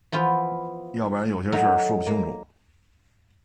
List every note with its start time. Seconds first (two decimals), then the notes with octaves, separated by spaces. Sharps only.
0.12 E3 F3 B3 F4
1.52 F#3 A3 D#4 F#5
2.06 A#3